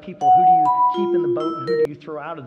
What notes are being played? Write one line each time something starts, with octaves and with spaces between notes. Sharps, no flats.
F#5
B5
F4
E4
A#4